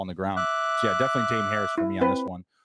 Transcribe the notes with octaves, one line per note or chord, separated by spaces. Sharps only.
E5 D6 F#6
E4
C4 B4